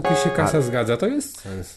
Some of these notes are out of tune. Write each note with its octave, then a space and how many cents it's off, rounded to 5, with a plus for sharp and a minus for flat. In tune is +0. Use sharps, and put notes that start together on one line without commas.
G#4 -15 C#5 -15 F#5 +0